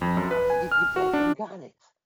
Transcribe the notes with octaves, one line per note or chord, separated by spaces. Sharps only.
F2
F#2
B4
G#5
F6
F#4
D4